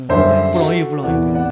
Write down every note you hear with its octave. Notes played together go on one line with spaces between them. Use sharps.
F#2 D3 G3 C5 E5
F#4 A4
E2 C3 E3 D5 F#5
D5 F#5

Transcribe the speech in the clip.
对不容易，不容易，不容易。